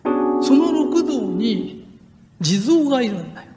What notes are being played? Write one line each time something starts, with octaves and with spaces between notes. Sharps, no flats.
B3 C#4 D4 F#4 G#4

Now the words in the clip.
その六道に地蔵がいるんだよ。